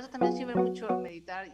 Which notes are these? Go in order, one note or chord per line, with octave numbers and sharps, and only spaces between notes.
F#3 B3 F4 G#4
F#3 B3 F#4
F#3 B3 F#4